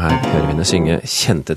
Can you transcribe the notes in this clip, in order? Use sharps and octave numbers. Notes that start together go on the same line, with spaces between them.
C3
C#3 F#3 B3 E4 G4
F#3 B3 E4 G4